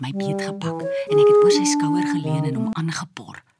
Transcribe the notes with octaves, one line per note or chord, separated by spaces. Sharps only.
G3
E3
C#5
G#4
D4
D#3
A3